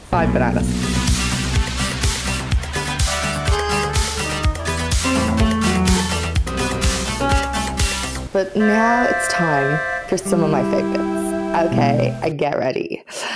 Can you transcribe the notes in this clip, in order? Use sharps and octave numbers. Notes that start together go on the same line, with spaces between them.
B1 A#2
G5
D5 E5 F#5 D6
G#4 C6 G6
A4
D#4
E4 D5
C4
A2
A2
A3
F#3
A4
F#2 C3 G3 C4 B5 D#6
C#4
C5 D5 E5 F5
G3 E4 E5 G5
B2 G#3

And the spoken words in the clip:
Five bananas. But now it's time for some of my fave bits. Okay, I get ready.